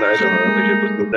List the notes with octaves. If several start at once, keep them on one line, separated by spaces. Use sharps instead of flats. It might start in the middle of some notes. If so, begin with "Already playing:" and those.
Already playing: D#4
G3 A3
G#3 A#3